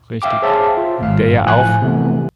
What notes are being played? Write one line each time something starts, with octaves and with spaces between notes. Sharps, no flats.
E5 F5 G5 D6
G#4 C5 C#5 E5 F5 A5
F4
G#1 F5
A2 F3 G#5 F#6
C3 E3 A3 B3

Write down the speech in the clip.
Richtig. Hm. Der ja auch